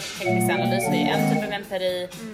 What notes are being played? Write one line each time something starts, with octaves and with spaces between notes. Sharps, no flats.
A#2 F#3 A3 F#5
B2 G3 A#3 G5
D3 F#3 A#3 D4 F#5
D#3 G#3 C4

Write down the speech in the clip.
teknisk analys har ju en typ av empiri.